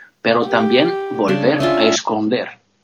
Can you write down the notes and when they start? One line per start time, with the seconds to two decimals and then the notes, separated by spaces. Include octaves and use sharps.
0.46 G4
1.28 C#3 D4
1.60 C#4 D4 F4 E5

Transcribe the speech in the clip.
pero también volver a esconder.